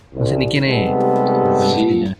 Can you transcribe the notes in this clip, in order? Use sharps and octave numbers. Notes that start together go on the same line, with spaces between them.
C2
C3 G3 G#3 B3 D#4 A4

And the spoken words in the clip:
No sé ni quién es. Sí.